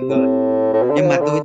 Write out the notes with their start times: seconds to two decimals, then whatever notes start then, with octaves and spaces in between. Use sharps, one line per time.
0.09 A2
0.73 A2
0.82 B2
0.89 D3
0.98 F#3
1.05 F3
1.22 D3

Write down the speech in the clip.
người. Nhưng mà tôi